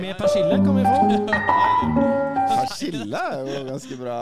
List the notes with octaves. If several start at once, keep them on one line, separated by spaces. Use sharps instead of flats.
D5
G2
G5
G#3
A#6
B5
B5
D#2
C#4
G5